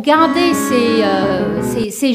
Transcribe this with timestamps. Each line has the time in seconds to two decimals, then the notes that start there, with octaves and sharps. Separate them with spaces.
0.17 G#2 C#4
0.34 D4
0.52 G#3
0.69 G#2
0.87 G#2
1.04 D4
1.22 C#2
1.39 G#3
1.57 B2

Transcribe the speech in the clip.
garder ces, ces,